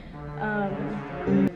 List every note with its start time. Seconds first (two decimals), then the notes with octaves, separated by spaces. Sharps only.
0.13 D3
0.70 C#3
1.27 C#3 G3 C#4 G4 A#4